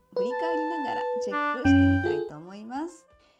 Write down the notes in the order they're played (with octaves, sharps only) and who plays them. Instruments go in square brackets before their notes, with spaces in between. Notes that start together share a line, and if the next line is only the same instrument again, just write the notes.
[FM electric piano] B4
[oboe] A5
D4
[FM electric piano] F#2 C#4 [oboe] G5
[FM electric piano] F4 G#4 A4